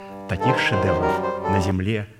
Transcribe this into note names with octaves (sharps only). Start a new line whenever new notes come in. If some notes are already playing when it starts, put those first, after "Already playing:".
Already playing: G3
G2
D#3 A4
C5
A#4
F#2 C5
C5
G3 A#4
C5
F#2
A4